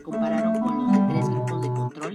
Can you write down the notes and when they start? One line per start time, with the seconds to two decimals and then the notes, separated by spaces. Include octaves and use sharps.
0.11 A3
0.36 A3
0.61 B3
0.87 G3
1.08 C#3
1.14 B2
1.38 B2